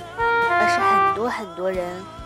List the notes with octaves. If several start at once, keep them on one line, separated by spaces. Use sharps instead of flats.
A#4
F4
G4